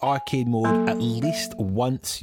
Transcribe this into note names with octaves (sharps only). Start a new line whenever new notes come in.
G#5
F#3 A#3 A4 C6
E5